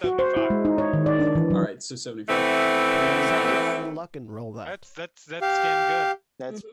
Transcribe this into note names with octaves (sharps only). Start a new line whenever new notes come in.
F#4
C5
E4
G#3
D#4
C#5
D#3
D5
D4
E3
F#3
E3 A3 B3 C4
G4 F5